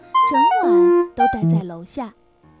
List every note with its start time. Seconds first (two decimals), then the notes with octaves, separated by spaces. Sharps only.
0.14 C6
0.34 A#5
0.51 F#5
0.63 F4
1.19 G5
1.42 E3